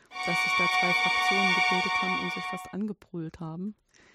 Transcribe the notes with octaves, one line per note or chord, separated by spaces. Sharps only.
F#5 A#5 C#6 D6